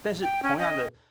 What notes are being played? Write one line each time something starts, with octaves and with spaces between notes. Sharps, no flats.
G5
C#4
D#5